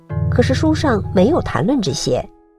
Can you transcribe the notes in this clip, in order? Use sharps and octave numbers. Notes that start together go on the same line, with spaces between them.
F2 A2 D3 E3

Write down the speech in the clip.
可是书上没有谈论这些，